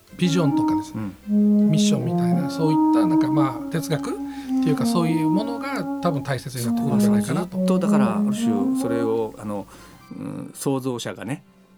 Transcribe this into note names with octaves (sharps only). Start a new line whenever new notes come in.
C#4
D#4
G#3
G#3
D#3
F3
C#4
D#4
C#4
C4
A#3
D#4
C#4
A#3
G#3
F#3
G#3
F#3
G#3
A#3
C4
C#4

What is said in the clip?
ビジョンとかですね、うん、ミッションみたいなそういったなんかまあ哲学っていうかそういうものが多分大切になってくるんじゃないかなと。ずっとだからある種それをあの、うん、創造者がね